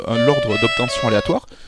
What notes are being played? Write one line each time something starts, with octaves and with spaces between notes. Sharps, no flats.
D5
E5
C#5